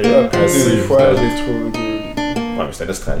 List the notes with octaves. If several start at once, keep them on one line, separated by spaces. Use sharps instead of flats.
A#3
F3
D3
D4
D#4
D4
A#3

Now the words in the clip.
Ah, plus d'une fois, j'ai trouvé Dirty. Ouais, mais c'était l'Australie.